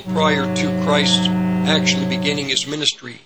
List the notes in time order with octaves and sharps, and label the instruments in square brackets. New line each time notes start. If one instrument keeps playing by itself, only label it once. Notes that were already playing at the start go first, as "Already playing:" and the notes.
[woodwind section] G#2 C3 F#3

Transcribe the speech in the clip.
prior to Christ actually beginning his ministry